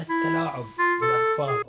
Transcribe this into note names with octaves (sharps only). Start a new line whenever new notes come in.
E4
F4
A4
G#4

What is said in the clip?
التلاعب بالألفاظ